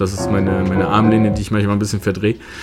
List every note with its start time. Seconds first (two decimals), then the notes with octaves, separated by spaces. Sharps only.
0.17 E2 C3 F3 C#5
0.46 E2 C#3 F3 C5
0.75 G2 D#3 F#3 B4
1.04 G#2 D#3 F#3 C5
1.18 C#5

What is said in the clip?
Das ist meine, meine Armlehne, die ich manchmal ein bisschen verdrehe.